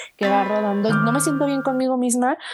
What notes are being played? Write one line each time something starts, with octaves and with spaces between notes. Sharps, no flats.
C4 B4 C#5 A6
D#3 D6 F6 G6